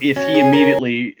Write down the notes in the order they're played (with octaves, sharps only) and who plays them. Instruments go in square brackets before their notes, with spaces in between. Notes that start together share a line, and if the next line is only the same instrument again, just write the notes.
[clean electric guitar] C#4 [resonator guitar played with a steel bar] F#4
[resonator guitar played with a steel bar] G#4
[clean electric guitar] C#4 [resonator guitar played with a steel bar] A#4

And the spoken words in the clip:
if he immediately